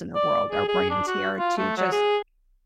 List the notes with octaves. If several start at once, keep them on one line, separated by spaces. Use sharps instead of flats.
D5
G#4
G#4
D4
F#4
F4
A3
F#3
G#4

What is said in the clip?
in the world? Are brands here to just